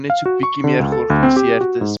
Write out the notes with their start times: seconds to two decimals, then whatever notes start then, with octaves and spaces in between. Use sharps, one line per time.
0.10 F5
0.26 F#4
0.43 C#6
0.64 D3
0.80 C#2
0.92 A4
1.10 D2
1.23 C4
1.36 G4
1.61 F#4
1.81 G#2